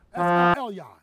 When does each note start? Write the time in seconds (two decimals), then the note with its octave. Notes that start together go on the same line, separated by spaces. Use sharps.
0.18 F3